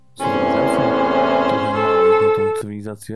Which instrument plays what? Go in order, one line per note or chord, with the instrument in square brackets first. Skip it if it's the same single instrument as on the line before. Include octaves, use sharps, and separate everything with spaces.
[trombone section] E2 A2 C3 [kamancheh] C#4 C5
[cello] A4